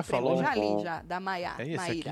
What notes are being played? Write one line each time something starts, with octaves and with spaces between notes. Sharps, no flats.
C3
G#2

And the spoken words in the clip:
o prêmio. falou, né? Já li, já, da Maia, É esse Maíra.